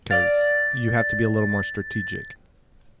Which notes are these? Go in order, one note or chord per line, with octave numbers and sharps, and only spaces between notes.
D5 F5 A6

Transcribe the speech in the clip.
because you have to be a little more strategic.